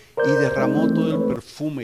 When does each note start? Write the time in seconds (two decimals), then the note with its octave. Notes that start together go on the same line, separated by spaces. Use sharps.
0.17 A#4 C5 D5 G6
0.58 G#3 D#4
0.77 E3 A3 C4
1.12 A3 B4 C#5